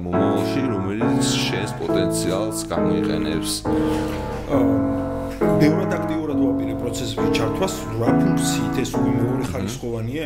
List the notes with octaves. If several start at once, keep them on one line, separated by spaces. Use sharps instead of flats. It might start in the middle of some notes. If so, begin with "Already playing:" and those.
A2 F#3 C#4 E4
C#2 B2 A3 C#4
A2 E3 A3 E4
G#2 D#3 G#3 D#4 A4
E1 D#2 D#3 A3
F#1 F#2 C#3
G#2 E3 G#3 D#4 G#4
F#1 F#2 C#3
F#2 D#3 A3
E2 C#3 E3 B3
C#2 B2 A3 C#4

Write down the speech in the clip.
მომავალში, რომელიც შენს პოტენციალს გამოიყენებს. აა ბევრად აქტიურად ვაპირე პროცესებში ჩართვას, რა ფუნქციით ეს უკვე მეორე ხარისხოვანია,